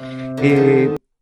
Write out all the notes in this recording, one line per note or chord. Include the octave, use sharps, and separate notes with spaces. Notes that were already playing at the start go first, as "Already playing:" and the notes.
Already playing: C3
D3
F3
D#3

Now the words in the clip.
Eh,